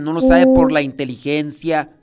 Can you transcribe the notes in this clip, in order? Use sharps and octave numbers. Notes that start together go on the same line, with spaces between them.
C4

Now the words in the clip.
no lo sabe por la inteligencia,